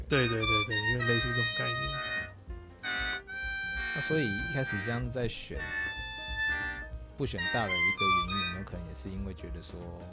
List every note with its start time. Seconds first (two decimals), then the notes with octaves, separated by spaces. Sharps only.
0.10 C4 D#4 F#4 D#6
0.41 D6
0.71 A#5
1.01 C4 D#4 G4 D#5
1.93 A3 D4 F#4
2.83 A3 C4 D#4 G4 F#5
3.29 G5
3.75 A#3 F#4
4.65 A#3 D#4 G4
5.57 G3 D4 F#4 A5
6.47 A#3 D4 G4
7.38 C4 D#4 G4 A#5
7.69 C6
7.99 D6
8.29 A3 D#4 G4 D#6